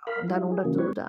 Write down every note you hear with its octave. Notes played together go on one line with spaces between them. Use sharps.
A#4 F5 B5
G3 E4 F4
G#4
C#3 E3 F#3 A#3
G3 C4 B4 C#5